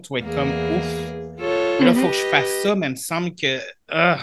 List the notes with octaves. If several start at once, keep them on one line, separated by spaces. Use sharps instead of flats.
E2 A#3 G#4
F4 A4 C#5
G4 B4 D#5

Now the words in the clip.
tu vas être comme ouf. Là, il Mhm. faut que je fasse ça, mais il me semble que.